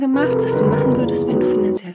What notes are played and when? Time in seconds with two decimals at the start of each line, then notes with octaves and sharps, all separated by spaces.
0.13 F2 C3 F3 B4
0.24 A#4
0.32 A4
0.43 A#4
0.51 F#1 F2 D3 G3 B4
0.66 B4
0.71 A#4
0.91 E2 C#3 F3 A#3
1.28 F#2 D#3 F#3 B3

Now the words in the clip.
gemacht, was du machen würdest, wenn du finanziell